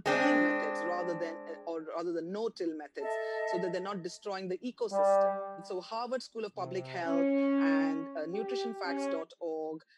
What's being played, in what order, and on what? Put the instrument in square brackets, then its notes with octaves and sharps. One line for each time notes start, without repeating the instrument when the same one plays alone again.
[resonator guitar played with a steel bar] G#3 C4 D4
[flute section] A4 D#5 E5 A5
[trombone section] G3
[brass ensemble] C3
C#4
G4
C#4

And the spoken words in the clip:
tilling methods rather than or rather than no till methods so that they're not destroying the ecosystem so harvard school of public health and uh, nutritionfacts.org